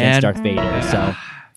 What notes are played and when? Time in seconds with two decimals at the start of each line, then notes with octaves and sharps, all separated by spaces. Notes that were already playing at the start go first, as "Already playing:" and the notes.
0.36 A3
0.57 D#1 B1 E4 A#4 C#5 E5 B5
0.81 E3 F4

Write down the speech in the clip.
against Darth Vader. Uh, So